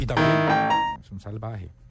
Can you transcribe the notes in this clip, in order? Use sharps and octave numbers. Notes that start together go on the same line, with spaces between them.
D#3 E4
A1 G5
A#5